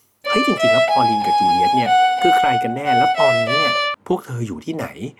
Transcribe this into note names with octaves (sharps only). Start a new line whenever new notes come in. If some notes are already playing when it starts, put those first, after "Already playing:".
D5
E5
G#5
G#5
F#5
F#5
F#5
E5
D5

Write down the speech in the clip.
เฮ้ยจริงๆแล้วพอลินกับจูเลียตเนี่ยคือใครกันแน่แล้วตอนนี้เนี่ยพวกเธออยู่ที่ไหน